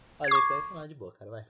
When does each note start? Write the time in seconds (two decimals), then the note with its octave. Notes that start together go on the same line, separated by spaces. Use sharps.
0.24 G#6
0.28 C7
0.31 C#6
0.35 D6